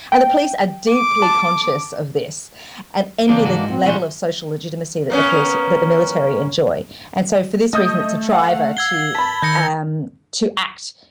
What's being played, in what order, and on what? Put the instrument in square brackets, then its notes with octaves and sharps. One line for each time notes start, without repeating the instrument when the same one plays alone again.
[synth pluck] G5
[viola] D6
[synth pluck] A5
[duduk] C#3 [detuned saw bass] E3 [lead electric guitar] G#3 C4 [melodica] A#3 D4 D6
[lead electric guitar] G#2 F#4
[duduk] G#3
[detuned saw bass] A#2 [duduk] C4
[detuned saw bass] A#2 [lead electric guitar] E3 C5 [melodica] C#4 F#5 C#6
[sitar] A#3 B3 C#4
[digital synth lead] A3 [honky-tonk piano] D#5 D#6 G6
[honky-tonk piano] F5 F#5
[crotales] E6 G#6 G7 [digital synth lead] C7
[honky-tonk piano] A5 B5 [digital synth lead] B6
[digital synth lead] D#3 [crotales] G6 A#6 C#7